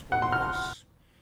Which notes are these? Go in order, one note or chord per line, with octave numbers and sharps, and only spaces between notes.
F#5
C6
F6